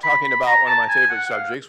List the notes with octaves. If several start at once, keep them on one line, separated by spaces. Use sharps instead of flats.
B5
B5
A#5
A5
G#5
F#5
F#5
F5